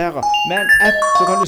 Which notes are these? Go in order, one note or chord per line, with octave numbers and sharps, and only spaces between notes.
G#5
F7
G#6
A6
D#5
C#6
F5
C#6